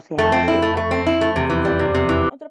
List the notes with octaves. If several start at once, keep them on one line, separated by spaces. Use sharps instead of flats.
F2 A3
C4
F2 E4
A3
A3
C4
E4
A3
E2 C3
F2 E3
E2 G3
C3
C3
E3